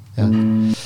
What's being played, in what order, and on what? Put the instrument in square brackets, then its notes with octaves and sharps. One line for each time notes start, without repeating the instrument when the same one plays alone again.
[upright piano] A2